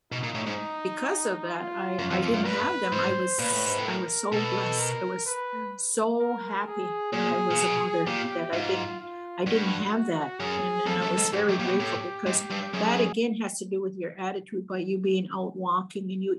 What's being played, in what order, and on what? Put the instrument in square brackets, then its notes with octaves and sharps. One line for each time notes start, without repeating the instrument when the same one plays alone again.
[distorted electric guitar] B2 [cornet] D#4
[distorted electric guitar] A#2
A2
G#2
[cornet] F4
[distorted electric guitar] F#2
F2
F2
F#2
[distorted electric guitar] G2 [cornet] B4
[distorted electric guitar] G#2 [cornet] C5
[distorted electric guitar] A#2 [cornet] B4
[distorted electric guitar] A2
G#2
A2
[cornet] A#4
[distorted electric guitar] B2 [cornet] A4
[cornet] A#4
B4
A#4
G#4
[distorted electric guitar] A#2 [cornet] G#4
[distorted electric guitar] A#2
B2
[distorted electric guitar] A#2 [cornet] G4
[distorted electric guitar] G#2 [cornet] F4
[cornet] F4
[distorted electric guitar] G2 [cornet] F#4
[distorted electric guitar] F#2 [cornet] G#4
[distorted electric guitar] F2 [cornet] A4
[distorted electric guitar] F#2
G#2
[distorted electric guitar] G#2 [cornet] G4
[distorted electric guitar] F#2
A#2
B2
A2
G#2
G2
[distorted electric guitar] F#2 [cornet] G#4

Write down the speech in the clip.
because of that, I, I didn't have them. I was, I was so blessed. I was mm. so happy that I was a mother that I didn't, I didn't have that. And, and I was very grateful because that again has to do with your attitude by you being out walking and you